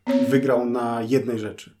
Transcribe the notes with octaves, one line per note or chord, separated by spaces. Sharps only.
B3 C4 C#5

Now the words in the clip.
wygrał na jednej rzeczy.